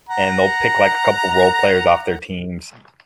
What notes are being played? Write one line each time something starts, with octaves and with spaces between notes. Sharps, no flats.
F#5 A#5